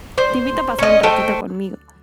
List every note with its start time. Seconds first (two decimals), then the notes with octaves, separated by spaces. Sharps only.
0.18 C5
0.79 C#4 D#5
1.03 A3 C5 G5